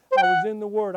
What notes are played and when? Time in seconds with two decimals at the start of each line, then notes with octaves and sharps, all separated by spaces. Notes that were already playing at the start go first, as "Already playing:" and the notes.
0.12 C5
0.17 G5
0.22 F#5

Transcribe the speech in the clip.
I was in the Word.